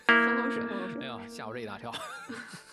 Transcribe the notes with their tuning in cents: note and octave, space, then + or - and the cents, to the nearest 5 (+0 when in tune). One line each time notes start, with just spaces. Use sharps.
A#3 +0 E4 +0